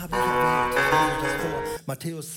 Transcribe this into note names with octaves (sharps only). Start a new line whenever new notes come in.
B2 B4
C#3
D#3
C#3
G#2 A#4